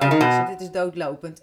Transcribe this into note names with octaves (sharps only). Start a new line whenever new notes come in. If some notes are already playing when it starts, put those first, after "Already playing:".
C#3
D#3
B2